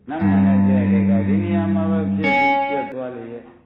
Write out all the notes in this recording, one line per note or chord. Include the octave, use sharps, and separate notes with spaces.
G2
C#4